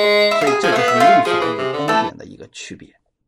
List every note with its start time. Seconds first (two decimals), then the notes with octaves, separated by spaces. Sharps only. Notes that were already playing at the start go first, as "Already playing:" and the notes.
Already playing: G#3
0.31 E4 E5
0.41 F5
0.47 G#4 G#5
0.63 F3 G#5
0.72 A3
0.76 B3 F5
0.88 E5
0.95 A3
1.00 F4 F5
1.25 F3 G#4
1.41 E3
1.58 C3
1.73 D3
1.88 E3 A3 A4